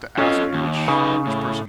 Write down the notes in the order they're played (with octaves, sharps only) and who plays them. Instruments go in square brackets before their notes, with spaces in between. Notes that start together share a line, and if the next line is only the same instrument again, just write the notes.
[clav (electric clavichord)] C#4 F4 [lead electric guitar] A4 D#5
[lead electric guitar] D#2
[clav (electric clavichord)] C#3 [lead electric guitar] D#4 B4
[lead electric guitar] A2